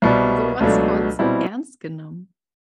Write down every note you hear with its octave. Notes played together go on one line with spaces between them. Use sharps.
C2 B2 G3
C#2 B2 F#3 A3 D4
B2 G3 C4 E4